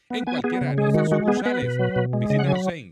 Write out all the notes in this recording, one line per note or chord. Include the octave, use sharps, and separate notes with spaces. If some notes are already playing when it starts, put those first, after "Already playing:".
B3
B3 G#5
B3 G#4
C#3
G#3 G#4
D#3 F#4
G#3 F#4
B3 G#4
B3 B4
B2
F#3
B2
G#3
C#3 D#5
F#5
F#3 G#5
B5